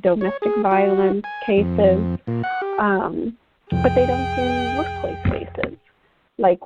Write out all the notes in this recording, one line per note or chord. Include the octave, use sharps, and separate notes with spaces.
C#5
G#4
F#4
G#5
F2
A#2
F#5
G4
C2 F2 G#4 G5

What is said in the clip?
domestic violence cases, um, but they don't do workplace cases like